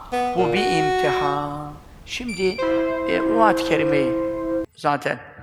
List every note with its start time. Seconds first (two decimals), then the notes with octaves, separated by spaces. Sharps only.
0.12 B3
0.38 A#2
0.56 F#4
2.28 D7
2.58 E4 C5